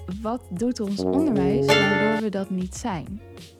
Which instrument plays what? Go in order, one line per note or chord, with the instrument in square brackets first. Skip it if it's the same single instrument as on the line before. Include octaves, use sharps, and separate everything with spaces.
[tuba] F#2
C#3
[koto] D4 A4 F5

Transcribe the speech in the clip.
wat doet ons onderwijs waardoor we dat niet zijn?